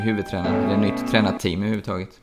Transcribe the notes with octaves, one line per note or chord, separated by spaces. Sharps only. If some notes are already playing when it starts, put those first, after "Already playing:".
Already playing: G5
B2 A3 C#4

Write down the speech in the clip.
huvudtränare, eller nytt tränarteam överhuvudtaget.